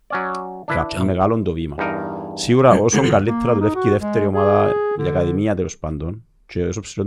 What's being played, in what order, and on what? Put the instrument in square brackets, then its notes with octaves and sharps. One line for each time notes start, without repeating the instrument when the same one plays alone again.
[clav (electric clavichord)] F#3 C#4 D5
D4 E4 B4
E2 G2 D#4 A#4
[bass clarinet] D3
A#3
D#4
F#4
G#3
G#4
D3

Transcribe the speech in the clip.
Το κάπου, jump. είναι μεγάλο το βήμα. Σίγουρα όσο καλύτερα δουλεύει και η δεύτερη ομάδα, η Ακαδημία τέλος πάντων, και όσο, ψηλό